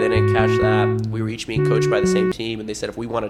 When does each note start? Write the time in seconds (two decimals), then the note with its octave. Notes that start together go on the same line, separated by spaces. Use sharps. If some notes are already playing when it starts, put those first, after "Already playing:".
Already playing: F#4
0.15 G#2
0.39 A2
0.62 A2
1.56 D3 F#4
2.03 F#3